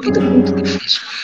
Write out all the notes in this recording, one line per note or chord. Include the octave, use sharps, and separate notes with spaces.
F#2 D#3 G3 C4 G#4
G4